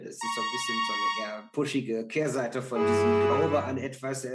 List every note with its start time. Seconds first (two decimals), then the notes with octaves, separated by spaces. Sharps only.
0.21 A#5 C#6
2.76 G2 E3 E4 G#4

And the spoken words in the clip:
Das ist so ein bisschen so eine eher pushige Kehrseite von diesem Glaube an etwas.